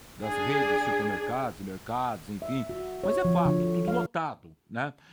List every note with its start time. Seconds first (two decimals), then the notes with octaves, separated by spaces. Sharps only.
0.23 D4 G#4
2.42 E5
2.69 F#4
3.04 C#5
3.25 F3
3.45 D3
3.88 F5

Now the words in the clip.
das redes, supermercados e mercados, enfim. Mas é fato, tudo lotado, né?